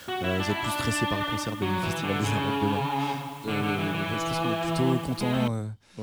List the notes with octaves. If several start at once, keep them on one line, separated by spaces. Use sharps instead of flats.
F#4
E4
D4
E4
D4
F#3
E3
D3
C#3
D3
D3
E3
E3
G#3
A3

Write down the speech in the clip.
vous, êtes plus stressé par le concert du Festival des Inrocks demain? Je pense qu'on est plutôt content